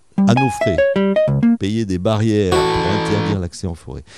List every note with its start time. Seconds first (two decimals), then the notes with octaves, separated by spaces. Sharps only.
0.18 G3
0.37 G#5
0.61 E5
0.78 C#5
0.96 G3
1.16 D#5
1.28 C#2
1.43 A#3
2.52 E3 F#4 A4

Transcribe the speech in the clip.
à nos frais, payer des barrières pour interdire l'accès en forêt.